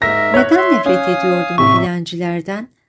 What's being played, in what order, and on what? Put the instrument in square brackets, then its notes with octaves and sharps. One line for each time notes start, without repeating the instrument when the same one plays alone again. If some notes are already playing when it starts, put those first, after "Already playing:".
[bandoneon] G#2 A#4 E5 [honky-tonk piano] A#6
[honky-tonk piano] C#5 F#6
[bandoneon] E5 C6
[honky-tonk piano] C#4 [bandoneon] F5 G#5 D#6
[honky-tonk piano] A1 C3 [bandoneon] E5 [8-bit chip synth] C#6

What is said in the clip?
Neden nefret ediyordum dilencilerden?